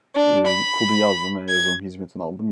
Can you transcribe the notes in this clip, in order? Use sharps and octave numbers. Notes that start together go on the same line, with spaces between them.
D4
B5
G#6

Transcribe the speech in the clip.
Ee, kodu yazdım ve yazılım hizmetini aldım.